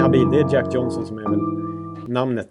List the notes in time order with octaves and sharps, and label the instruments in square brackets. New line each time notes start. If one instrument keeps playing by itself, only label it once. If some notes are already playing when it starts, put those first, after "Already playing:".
Already playing: [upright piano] F#2 C#3 E3 D6
G#2 E3 D6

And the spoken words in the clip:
habil. Det är Jack Johnson som är väl namnet